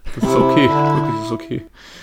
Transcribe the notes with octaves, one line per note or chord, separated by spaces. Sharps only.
C3 E4
D3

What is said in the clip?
Das ist okay, wirklich, das ist okay.